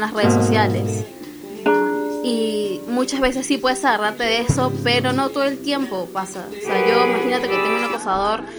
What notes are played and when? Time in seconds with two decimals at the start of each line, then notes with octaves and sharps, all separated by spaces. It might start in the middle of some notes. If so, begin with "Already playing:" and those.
0.23 G#2 B2 A#3
1.66 D4 G#4 A#5
4.49 G#2 C#3 F3 C4
6.67 F#3 G4 G#4 A#4 B4 F#5
7.47 G4 G#4 D5 B5 E6